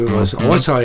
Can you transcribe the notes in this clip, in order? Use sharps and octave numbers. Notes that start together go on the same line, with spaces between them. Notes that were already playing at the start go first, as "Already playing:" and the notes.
G2
A2
C3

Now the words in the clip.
vi vores overtøj